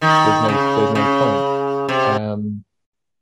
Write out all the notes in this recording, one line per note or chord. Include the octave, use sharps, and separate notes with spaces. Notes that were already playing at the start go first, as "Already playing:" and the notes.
D#3
C#3
C#3
C3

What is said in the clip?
there's no, there's no point. Um,